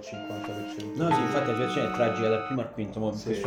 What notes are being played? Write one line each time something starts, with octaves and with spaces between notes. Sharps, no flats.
D#4 F5
C3 G#4 A#4 F#5 A5 D#6 E6
F#3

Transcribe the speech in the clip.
50%. No, sì, infatti la situazione è tragica dal primo al quinto, ma in Sì, questo